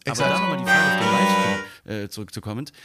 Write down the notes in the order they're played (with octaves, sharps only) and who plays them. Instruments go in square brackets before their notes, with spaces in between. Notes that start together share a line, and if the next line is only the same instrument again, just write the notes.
[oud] F#3 C#4 [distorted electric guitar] B4
[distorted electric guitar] G2 [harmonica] G5 D#6
[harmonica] A#4 B4